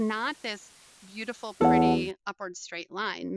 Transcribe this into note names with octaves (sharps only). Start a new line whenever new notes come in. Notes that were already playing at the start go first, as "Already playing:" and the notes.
E2 A4 C#5 F#5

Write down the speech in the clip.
not this beautiful, pretty upward straight line.